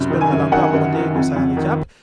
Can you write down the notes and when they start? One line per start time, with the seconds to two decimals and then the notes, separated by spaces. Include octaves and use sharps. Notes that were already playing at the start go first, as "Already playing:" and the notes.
Already playing: C2 F#2
0.10 D#3
0.21 G#5
0.32 F#2
0.52 D#3 F#5
0.73 F#2
0.94 D#3
1.15 F2
1.36 F2
1.57 D#3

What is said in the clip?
semaines, on avait un peu abordé le salary cap